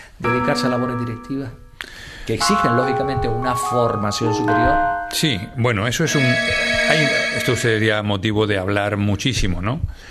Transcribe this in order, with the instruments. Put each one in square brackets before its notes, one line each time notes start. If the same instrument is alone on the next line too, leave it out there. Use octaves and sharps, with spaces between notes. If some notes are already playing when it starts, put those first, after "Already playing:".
[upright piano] B3 A#5 D6 E6 G#6 D7
[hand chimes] F5 G#5 C6 C#6 E6 F#6
G#4 G5
G#5 C#6
F#5 G#5 D#6
D#4 G#4 A5
F5 A#5 C6 F#6 G6
[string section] A#3 D#5 E5 G#6 B6 C#7